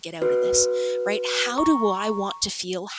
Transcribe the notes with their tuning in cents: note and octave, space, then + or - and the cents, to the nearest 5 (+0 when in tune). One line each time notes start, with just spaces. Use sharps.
F#4 +0 B4 +0
A#5 +0 C#6 +0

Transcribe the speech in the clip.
get out of this? Right? How do I want to feel